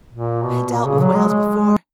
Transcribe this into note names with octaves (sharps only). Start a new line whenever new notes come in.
A#2
B2
A#2
C#3
F#3
G#3
G#3
G#3